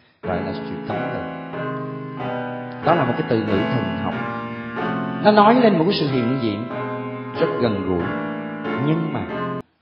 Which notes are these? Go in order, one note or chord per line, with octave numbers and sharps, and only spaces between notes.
C#3 E3 A3
E3 G3 C4 D#4 F#4
C3 D#3 G#3
B2 G3 B3 D#4 G4
A2 E3 A3 C#4 F#4
C3 E3 A3 C#4
A#2 G3 A#3
C3 F3 A3 C#4 F#4
D#3 G#3 C4
G3 C4 E4
B2 G#3 C4
G#3 C#4 F4 G#4
A2 E3 G3 A#3 D4
F#3 A3 C#4 F4 A4
C3 F3 G#3